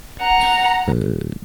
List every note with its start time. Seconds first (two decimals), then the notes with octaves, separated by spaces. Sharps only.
0.21 F#5 A#5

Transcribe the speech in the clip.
euh,